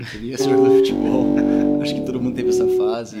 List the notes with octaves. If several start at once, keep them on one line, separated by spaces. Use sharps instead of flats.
C#3 G4
G1 D3
D1
F#4